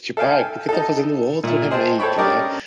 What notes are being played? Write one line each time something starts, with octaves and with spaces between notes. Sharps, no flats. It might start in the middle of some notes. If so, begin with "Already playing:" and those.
A4 E5 F5 G5 G#5
D#4 A4
A#2 E5
G#4 C5 D#5 G5 A5
A4 C5 C#5 G5 B5 C#6
C#4 D4 G4 A#4 D5 D#5